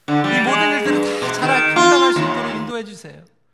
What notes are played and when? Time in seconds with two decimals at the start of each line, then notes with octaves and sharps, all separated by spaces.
0.08 D3
0.24 G3
0.47 G#3
0.85 G2
1.22 B2
1.42 D#3
1.76 F4
2.16 D#2